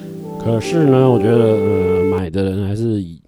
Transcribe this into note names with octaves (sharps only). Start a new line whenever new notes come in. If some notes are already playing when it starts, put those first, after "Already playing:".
Already playing: A1 G2 E3 G3
A4
A2 F3 A#3 D4 G4
F2 C#3 G3 A4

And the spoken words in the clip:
可是呢，我觉得呃，买的人还是